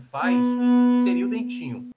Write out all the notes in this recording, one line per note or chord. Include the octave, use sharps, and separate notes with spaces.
B3
B3